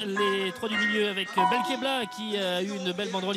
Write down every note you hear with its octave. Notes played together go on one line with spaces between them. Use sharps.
C6 G#6
F6 A#6 C7 F7
F#5 B5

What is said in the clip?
Les trois du milieu avec Belkebla qui a eu une belle banderole.